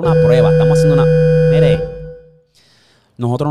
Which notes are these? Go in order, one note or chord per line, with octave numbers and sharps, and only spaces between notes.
G1 D#3 B4